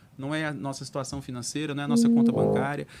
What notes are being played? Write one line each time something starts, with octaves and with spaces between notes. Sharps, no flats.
A#3
G#1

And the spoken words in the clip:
não é a nossa situação financeira, não é a nossa conta bancária.